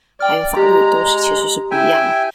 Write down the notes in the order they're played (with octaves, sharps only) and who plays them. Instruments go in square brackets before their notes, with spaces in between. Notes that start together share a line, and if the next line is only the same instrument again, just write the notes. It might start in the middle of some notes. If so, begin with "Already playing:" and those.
[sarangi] D5 [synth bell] G5 F6
[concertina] G#3 [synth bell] G4 [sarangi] A#5
[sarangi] E4 [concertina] E5 G5 G#5